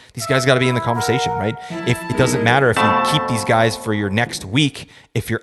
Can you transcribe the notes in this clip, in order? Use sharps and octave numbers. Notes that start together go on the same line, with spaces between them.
E5
E4
A#4 F#5
F3 E4 A5
B1 G#3 E4 A#4
F2 B2 A3 A5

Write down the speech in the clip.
These guys got to be in the conversation, right? If it doesn't matter if you keep these guys for your next week if you're